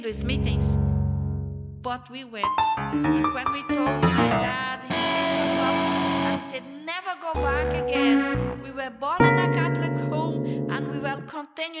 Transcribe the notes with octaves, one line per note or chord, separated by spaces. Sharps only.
C#2 F#2
C6
A5
C#2
D3
D#2
D6
D6
D4
D2
F2
A#2
C2
F#2 E4
D2 B3 B4 G#5
C#4
B1
D2 C#3 B3 A#4 B6